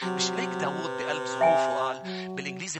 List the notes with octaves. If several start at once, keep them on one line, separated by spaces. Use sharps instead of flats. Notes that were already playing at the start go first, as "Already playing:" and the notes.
C3 F#3
B4
E5 G5 G#5
F#3